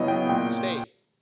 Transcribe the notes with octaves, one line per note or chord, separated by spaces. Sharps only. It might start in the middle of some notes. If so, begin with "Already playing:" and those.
Already playing: C#3 F#3 B3 E4 D#5
G5
A#2 G5